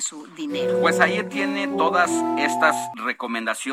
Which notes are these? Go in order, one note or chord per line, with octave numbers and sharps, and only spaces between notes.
A2 F3 F#3 B4
C#4
F#2 G3
B2 E4 F5 A5
G#5